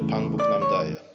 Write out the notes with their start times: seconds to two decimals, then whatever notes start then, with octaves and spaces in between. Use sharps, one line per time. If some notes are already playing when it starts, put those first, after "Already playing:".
Already playing: E2 C#3 E3 A3
0.40 D5
0.62 C#5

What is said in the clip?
Pan Bóg nam daje,